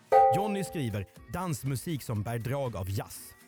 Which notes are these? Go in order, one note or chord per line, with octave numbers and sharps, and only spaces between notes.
A4 C5 F5 G5